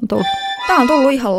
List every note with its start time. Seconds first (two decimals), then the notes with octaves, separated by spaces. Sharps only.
0.17 G5 A6
0.60 B5 D#6 F6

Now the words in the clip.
on tullut? Tämä on tullut ihan